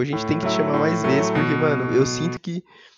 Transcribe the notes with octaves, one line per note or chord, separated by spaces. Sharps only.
A2
F#3 A3 E4
A2
F#3 A3
B2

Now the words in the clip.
A gente tem que te chamar mais vezes, porque, mano, eu sinto que